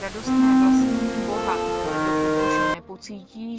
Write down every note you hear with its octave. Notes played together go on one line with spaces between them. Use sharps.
D#3 C4
F3 A#3
A4
D#3 A#4
C5